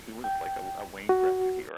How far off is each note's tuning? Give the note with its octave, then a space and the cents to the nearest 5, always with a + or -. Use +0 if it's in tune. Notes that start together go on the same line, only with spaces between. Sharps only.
G5 -10
F#4 +10